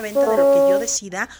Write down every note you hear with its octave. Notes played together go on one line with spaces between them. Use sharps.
C#4
A3
C#4